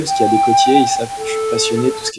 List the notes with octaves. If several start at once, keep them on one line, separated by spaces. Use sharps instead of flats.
G5
A4